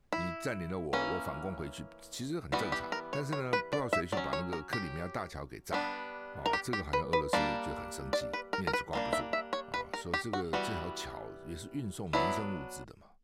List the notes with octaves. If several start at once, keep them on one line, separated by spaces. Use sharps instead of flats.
E4
E3 A#3 C#4
E3 G3 B3 F#4
G4
A#4
C#5
C#5
B4
D5
E5
F#3 C#4 D5
C#5
A#4
G4
G3 B3 D4
A#4
G4
G4
B4
B4
G3 A#3 D4 D5
D5
B4
A#4
A#4
B4
G3 A#3 D4
E5
E5
C#5
B4
A#4
G4
F#4
E3 G3 B3 F#4
F#3 B3 D4 E4